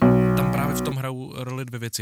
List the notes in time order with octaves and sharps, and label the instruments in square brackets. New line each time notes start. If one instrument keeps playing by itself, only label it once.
[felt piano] B1